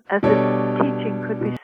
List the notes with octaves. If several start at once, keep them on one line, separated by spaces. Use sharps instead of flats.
B2 G3 D4 A4 C#5
B2